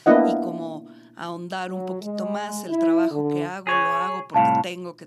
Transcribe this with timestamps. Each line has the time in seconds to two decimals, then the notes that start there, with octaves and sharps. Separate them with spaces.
0.06 A#3 B3 D4 E4 D#5 F#5
1.69 F#3
2.02 G#3
2.70 E4
3.11 D3
3.67 G#4 C#5
4.34 C2 A2 F5 A5